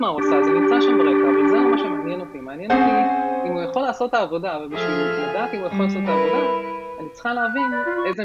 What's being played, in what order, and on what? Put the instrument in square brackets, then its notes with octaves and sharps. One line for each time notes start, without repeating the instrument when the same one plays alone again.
[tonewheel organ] D4 G4
[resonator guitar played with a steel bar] C4 C#4 G#4 C5 F#5
[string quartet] F3 G#4 A4 E5 F6
G#5
G3
E4 A#4 B4
[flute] F#6
B5
D5
F4
C#6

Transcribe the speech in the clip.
מה הוא עשה, זה נמצא שם ברקע, אבל זה לא מה שמעניין אותי, מעניין אותי אם הוא יכול לעשות את העבודה, ובשביל לדעת אם הוא יכול לעשות את העבודה, אני צריכה להבין איזה